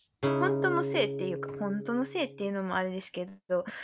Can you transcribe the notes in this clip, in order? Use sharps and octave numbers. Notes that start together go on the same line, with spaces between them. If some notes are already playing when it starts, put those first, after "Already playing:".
C#3 D#4 E4